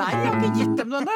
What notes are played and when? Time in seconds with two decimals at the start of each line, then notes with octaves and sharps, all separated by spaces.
0.12 A#2 F4 G#4 C#5
0.32 A2 G#3
0.52 C#4 E4 G#4